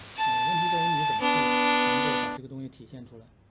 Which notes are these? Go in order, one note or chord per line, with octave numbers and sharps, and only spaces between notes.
A5
B3 D4